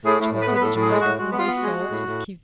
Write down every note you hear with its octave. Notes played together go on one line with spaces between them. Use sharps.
A2 G#4
A2
A2
B4
B3
B4
A2 A4
A2
G#4
G#3
F#4
A2
G#3 F#4
B3 F4
B3
G#3 F#4
G#3
A2
A2